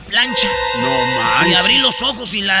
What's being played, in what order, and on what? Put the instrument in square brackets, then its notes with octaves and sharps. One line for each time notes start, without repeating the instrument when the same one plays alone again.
[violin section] B4 C5 A5 A#5